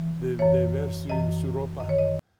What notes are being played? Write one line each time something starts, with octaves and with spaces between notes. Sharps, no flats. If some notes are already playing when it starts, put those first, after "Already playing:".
Already playing: E3
F#2 E3 C#5
F#2 E3 D#5
F#2 D#3 D#5
C#5
D#5